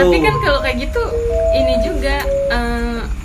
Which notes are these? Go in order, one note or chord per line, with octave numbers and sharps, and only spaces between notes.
C6
D#5
A#4
E5
G4
C#5